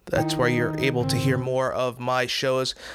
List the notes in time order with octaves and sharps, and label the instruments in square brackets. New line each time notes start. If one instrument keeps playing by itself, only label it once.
[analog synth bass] D#3 [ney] D#4 [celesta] E4 G5
[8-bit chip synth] G#2 C#3 [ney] C4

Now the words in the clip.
That's where you're able to hear more of my shows